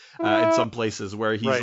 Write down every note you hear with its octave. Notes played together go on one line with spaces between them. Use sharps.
E4